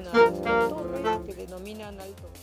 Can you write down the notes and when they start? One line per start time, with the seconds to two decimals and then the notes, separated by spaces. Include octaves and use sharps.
0.14 G2 F3 A#3 A#4
0.45 A#3 A#4
0.74 A2 F3
1.04 A3 A4